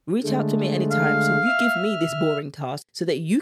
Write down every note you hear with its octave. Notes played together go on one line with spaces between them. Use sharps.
D3 G#3 A3
F5
E5 F6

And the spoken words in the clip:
Reach out to me anytime so you give me this boring task so that you